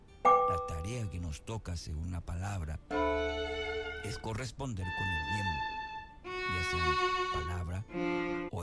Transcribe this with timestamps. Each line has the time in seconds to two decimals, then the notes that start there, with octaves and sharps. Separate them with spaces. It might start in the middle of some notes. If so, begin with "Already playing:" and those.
0.25 B4 G5 D6
2.91 D2 A3 A4 C5 F#5 B5
4.83 A5
6.28 F#4
7.91 F3 D4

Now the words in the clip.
La tarea que nos toca, según la palabra, es corresponder con el bien, ya sea en palabra o